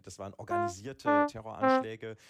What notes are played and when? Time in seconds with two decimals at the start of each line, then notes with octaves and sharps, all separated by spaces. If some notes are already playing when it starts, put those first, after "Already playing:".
0.51 F4
1.07 D4
1.62 C4